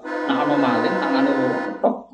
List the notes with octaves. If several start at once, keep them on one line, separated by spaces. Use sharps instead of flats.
C4 D#4 F4 B4